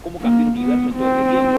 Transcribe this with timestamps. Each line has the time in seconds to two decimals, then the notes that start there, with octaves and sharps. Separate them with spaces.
0.21 A#3
0.58 B3
0.96 C4